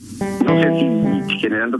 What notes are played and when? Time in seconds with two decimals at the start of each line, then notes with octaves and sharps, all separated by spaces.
0.21 G3
0.48 E3
1.02 D3 G3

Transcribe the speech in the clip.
no sé si generando